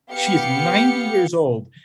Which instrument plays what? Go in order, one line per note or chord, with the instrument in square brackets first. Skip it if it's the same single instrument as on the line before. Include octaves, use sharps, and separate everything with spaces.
[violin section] B3 G4 F5 C#7